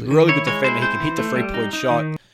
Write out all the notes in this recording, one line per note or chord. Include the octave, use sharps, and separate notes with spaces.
D#3
E4 C#5
G#3 C#5
E4 C5
C4 C5
E3
A3
G3
D#4
D#4
D#3